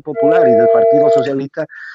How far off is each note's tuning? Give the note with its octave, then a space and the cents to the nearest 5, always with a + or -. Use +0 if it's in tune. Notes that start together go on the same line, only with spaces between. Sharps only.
A#4 -25 E5 +25